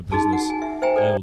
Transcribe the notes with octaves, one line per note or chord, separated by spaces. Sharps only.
D#4 F#4 G#4 A5
F#5
G#5
E5
C5 E5 G5 G#5 A#5
A4 C5 D5